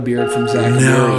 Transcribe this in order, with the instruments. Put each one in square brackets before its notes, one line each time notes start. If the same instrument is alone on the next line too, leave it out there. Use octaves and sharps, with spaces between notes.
[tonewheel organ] G#4 F5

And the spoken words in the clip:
beard from Zack and No.